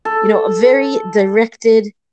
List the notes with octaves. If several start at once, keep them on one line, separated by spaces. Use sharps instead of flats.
A4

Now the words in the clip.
you know, a very directed